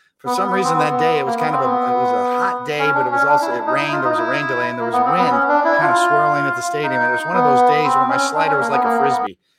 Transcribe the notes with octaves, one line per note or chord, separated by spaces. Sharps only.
B3
B3
B3
C4
B3
A#3
B3
C4
B3
C#4
D4
C#4
D4
E4
D#4
E4
F4
D#4
E4
A#3
B3
C4
B3
C#4
D4
E4
F4
D#4
B3
C4
C#4
D4
C#4
A#3
B3
A#3
B3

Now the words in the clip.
for some reason that day it was kind of a it was a hot day, but it was also it rained. There was a rain delay and there was wind kind of swirling at the stadium. And it was one of those days where my slider was like a frisbee.